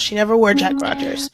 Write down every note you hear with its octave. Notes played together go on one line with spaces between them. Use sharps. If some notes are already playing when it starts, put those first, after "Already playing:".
C#4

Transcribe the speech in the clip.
She never wore Jack Rogers.